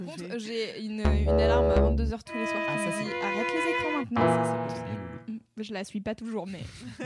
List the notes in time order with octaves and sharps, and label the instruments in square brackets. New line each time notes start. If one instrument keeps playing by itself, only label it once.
[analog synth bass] D2
[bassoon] E2
[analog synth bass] C#2
[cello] E4 D#5
F4 B4
[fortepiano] A#2 E3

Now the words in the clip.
contre, j'ai une, une alarme à 22h tous les soirs qui Ah, me dit arrête les écrans maintenant. ça c'est beau. C'est bien loulou. Mm, Je la suis pas toujours, mais